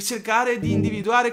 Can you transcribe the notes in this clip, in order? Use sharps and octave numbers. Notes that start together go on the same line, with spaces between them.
G#2 D#3 G3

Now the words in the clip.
cercare di individuare